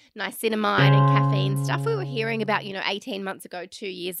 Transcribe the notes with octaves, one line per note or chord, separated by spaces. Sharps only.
C#3 C5